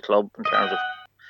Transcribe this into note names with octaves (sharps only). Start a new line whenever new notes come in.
D#5
G5
F#5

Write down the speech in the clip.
club in terms of